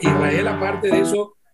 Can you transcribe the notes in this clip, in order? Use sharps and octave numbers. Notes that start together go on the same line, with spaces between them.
F#2 D3 G3
E3 B3 E4